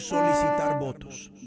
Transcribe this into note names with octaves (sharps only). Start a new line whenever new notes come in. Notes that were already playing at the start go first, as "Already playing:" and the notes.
D4